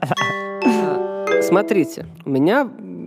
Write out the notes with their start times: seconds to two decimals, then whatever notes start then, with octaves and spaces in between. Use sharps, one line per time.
0.17 G3 C#6 A6 B6
0.62 F#4 A5
1.27 E4 G#4 B4 C7